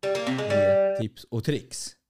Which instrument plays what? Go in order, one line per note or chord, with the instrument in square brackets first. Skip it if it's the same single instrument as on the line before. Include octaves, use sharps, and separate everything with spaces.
[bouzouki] G3
A#3
C3
G#3
G3